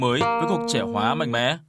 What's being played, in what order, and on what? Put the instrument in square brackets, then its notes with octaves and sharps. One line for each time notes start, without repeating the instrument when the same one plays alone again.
[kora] A#3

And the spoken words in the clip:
mới với cuộc trẻ hóa mạnh mẽ.